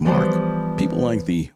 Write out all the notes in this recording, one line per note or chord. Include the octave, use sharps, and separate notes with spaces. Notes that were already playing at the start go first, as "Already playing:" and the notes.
E3 F3 G3 B3 F4 C5